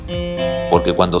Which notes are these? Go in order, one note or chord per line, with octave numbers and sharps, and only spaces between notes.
F3
F3 C4 E4